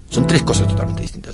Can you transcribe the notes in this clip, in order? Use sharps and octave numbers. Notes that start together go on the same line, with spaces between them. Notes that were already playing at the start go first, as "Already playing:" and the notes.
D2 C3 E3
A1 G2 E3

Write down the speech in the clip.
Son tres cosas totalmente distintas.